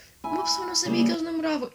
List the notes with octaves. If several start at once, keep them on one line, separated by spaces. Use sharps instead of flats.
E4 G#5
C#3 G3 A#3